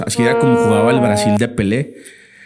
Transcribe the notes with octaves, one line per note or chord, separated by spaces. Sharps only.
A#3
G#3